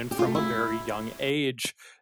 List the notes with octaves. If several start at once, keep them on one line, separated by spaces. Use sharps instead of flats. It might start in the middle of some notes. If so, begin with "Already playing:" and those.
G4
F4
A3
E4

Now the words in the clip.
And from a very young age,